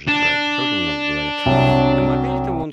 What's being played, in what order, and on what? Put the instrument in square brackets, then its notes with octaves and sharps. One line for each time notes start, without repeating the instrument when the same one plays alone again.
[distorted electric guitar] D4
[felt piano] C2 [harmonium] F#3